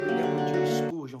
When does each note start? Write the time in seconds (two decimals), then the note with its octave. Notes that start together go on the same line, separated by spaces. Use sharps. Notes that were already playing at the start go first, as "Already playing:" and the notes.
Already playing: F#3 G4
0.08 A#3
0.23 D3
0.38 D3
0.53 F#3 F#4
0.68 A#3